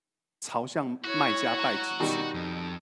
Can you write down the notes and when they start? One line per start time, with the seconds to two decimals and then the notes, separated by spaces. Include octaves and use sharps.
1.04 E4 F#4 C#5
1.55 F#5 A#5
2.00 B2 D#3 G3 D#4
2.34 F2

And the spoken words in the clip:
朝向麦加拜几次？